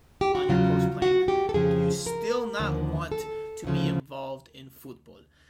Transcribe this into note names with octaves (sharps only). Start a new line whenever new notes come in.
G4
F#4
E2 C#3 F#3 F4
F#4
G4
A4
F2 C#3 F3 G#4
A#4
D#2 D3 F3
A4
D2 C#3 F3